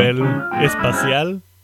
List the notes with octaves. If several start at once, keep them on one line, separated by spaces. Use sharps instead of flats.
D3 F3 G#3 C#4 D#4
F4
F2 A#2 D#3 A#3 F4 G5
A3 D4 D#5
G2 C3 E4
F#3 G#3 C4 C#4 E4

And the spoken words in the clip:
nivel espacial,